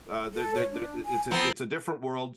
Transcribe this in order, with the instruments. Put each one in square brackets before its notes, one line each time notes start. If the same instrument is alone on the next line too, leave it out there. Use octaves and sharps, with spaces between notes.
[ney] A4
C#5
D4
G#5
[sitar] F3 B3 C4 [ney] A#5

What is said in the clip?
Uh, it's a it's a different world.